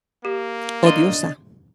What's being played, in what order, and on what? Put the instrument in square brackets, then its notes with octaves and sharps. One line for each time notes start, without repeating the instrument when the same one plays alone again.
[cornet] A#3 [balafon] G4
[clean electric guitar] D4 D#5 [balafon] C6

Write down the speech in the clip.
odiosa,